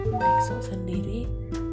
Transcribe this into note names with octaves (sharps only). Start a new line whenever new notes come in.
A4
F#5
A#5